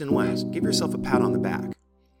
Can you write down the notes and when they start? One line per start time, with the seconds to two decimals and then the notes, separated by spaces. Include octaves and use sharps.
0.10 B2 G3 D#4 F#4
0.62 B2 G3 D#4 F#4
1.13 B2 G3 D#4 F#4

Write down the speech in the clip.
and West, give yourself a pat on the back.